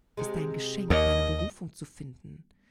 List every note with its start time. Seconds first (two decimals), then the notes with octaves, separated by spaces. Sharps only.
0.17 C3 G#3
0.90 D#2 A#4 C#5 D#5